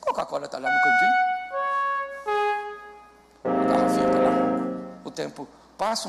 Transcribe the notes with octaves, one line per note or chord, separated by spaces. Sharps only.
F#5
C#5
G#4
D#2 G#2 C3 F#3 A#3 C4